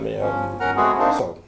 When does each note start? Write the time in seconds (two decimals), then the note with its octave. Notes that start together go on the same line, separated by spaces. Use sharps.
0.21 F3 C#4
0.60 C#4 A#4 F#5 A#5 F6
0.76 G#3 A3 B3 C4 F#4 G#4
0.99 A#3 C4 D4 D#4